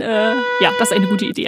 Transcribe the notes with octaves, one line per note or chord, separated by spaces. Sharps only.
B4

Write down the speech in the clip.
Äh, ja, das ist eine gute Idee.